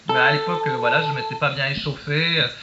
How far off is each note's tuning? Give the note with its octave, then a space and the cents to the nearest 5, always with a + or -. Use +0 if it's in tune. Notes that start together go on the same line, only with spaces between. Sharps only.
A4 +5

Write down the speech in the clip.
Bah, à l'époque, euh, voilà, je ne m'étais pas bien échauffé.